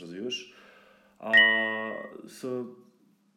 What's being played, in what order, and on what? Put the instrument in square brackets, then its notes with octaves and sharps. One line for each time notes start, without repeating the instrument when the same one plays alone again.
[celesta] A#6 B6 F#7